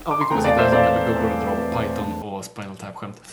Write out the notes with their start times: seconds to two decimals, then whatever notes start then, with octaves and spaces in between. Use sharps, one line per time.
0.11 D6
0.21 C6
0.30 E2 E3 A3 C4 G5 A#5
0.44 D5 F5
0.59 C5 E5
0.72 E2 E3 A3 C4 D5 F5
1.13 E2 E3 A3 C4
1.56 E2 E3 A3 C4
1.97 E2 E3 A3 D4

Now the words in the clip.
Ja, vi kommer sitta här som gamla gubbar och dra Python och Spinal Tap-skämt.